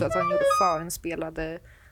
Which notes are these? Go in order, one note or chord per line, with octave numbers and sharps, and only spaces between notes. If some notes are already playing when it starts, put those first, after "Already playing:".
E5
D6
D5
C#5
D#6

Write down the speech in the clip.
så att han gjorde förinspelade